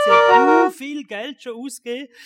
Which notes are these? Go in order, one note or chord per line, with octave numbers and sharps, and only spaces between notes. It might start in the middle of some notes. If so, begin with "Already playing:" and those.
Already playing: D5
A#4 D6
F#4 A#5
A#4